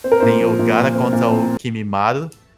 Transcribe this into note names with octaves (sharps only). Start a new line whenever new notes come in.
C4 C5
A#4
A#2 C5
F3
A#2
A#2
C4
A#2
C4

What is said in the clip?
tem o Gara contra o Kimimaru,